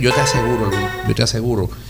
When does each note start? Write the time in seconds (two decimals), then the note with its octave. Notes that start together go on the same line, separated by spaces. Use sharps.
0.11 A4 B4 C5 A5
0.72 F#4 A#6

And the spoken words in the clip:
Yo te aseguro, Luis, yo te aseguro